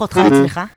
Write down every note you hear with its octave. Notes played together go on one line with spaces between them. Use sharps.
F#3
G#2
C#3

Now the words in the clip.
אותך אצלך.